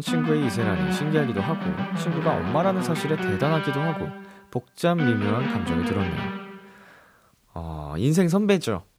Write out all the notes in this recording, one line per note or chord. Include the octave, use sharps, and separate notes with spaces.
B3
A#3
G3
F#3
F#3
F#3
G3
A#3
G3
F#3
G3
E3
C#3
F#2
E2
F#2
A#2
B2
G3
F#3
G3
B3
A#3
G3
A#3
B3
A#3
G3
G3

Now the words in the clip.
친구의 이세라니 신기하기도 하고, 친구가 엄마라는 사실에 대단하기도 하고, 복잡 미묘한 감정이 들었네요. 어, 인생 선배죠.